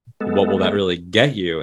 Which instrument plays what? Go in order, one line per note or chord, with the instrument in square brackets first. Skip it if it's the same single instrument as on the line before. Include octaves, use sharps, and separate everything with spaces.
[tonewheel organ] G#3 B3 A4